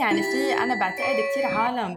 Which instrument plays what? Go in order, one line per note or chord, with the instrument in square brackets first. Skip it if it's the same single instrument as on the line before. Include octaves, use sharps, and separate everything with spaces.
[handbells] E4 [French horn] G4 [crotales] A6 B6
[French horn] C#5 [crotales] C#6 D7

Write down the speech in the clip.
يعني في أنا بعتقد كثير عالم